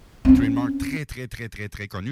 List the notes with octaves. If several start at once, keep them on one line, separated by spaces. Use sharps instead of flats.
C4 C#4